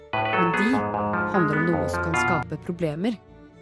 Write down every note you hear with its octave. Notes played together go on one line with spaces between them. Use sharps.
A2 B4
B4
F#3 A4
B3 G#4
G#2
G#2
F3
G#3
B3
F2
F3
B2 F4